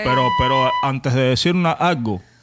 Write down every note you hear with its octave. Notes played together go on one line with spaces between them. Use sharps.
B5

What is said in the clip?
pero, pero antes de decir una, algo,